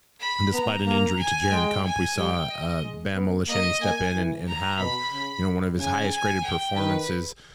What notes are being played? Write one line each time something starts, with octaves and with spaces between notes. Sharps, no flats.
B5
B3 A#5
A#3 A#5
G#5
G#3 G5
G#5
G3 G5
D#5
G#3
B3
A#3 D#5
A#3 G#5
E3
A#5
B2 B5
C#3
C#3 G#5
G#5
G5
D#3 B4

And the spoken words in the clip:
despite an injury to Jaren Kump, we saw uh, Bam Olaseni step in and, and have you know one of his highest graded performances